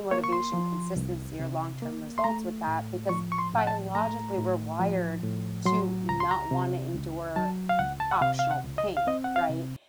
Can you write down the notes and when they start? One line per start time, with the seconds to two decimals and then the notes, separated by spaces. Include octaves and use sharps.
0.11 A#3 C#5
0.24 C#6
0.33 C6
0.53 F3
0.96 C2
1.40 C3
1.82 A#3
2.18 C6
2.24 A3 A#5
2.67 A2
3.09 F3 C#6
3.32 C#6
3.38 C6
3.53 A2
3.58 F#5
3.67 A5
3.95 A3 A#5
4.38 A2
4.80 F3
5.23 A2
5.65 F#3 C6
6.09 C#2 A#5
6.20 C6
6.31 A#5
6.51 C3
6.94 C#2
7.36 F#3 A5
7.69 F5
7.79 C#2 F#5
8.00 A5
8.11 F#5
8.21 C3 F5
8.39 F5
8.51 F#5
8.64 C#2
8.78 D#5
8.97 F5
9.07 C4 D#5
9.24 F#5
9.36 F5
9.50 C3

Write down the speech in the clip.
motivation, consistency, or long term results with that because biologically we're wired to not want to endure optional pain, right?